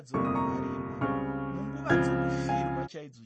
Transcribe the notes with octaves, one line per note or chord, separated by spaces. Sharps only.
G1 F2 C3 G3 A#3 C#6
D#6
A#5 C#6
C#2 C#3 G3 C4 C#6 F6
C#2 C#3 F3 C4 F4 F6 G#6
F5 G#5